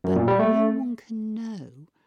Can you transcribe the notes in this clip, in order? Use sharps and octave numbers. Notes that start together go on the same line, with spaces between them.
F#2
A#2
G3
A3